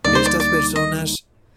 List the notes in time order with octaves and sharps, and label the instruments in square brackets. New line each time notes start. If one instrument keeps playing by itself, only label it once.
[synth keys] D2 D3 G3 A#3 D#4 [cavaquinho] D5
[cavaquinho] C5
D5
D5
D#5